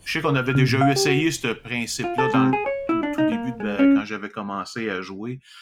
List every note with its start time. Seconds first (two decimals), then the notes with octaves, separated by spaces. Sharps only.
0.25 A#4
0.37 F6
0.55 C#3
0.68 A#2
0.81 F5
0.96 G4
1.08 F#4
2.04 F4
2.18 A4
2.34 C3
2.53 G#4
2.66 C#5
2.89 E4
3.03 D4
3.18 D#4
3.32 A#3
3.60 G#3
3.79 C#4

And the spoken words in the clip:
Je sais qu'on avait déjà eu essayé ce principe-là dans au tout début de, ben, quand j'avais commencé à jouer.